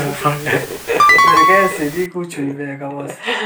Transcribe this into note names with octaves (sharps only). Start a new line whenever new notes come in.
D6
B6
C#6
C6
C#6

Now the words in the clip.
कुछ नहीं मैं बस।